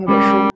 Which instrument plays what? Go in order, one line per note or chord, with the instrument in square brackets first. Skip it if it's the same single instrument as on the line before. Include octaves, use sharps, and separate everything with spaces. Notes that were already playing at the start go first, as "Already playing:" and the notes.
[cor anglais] G3 [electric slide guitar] G#3 C#4 G4 A#4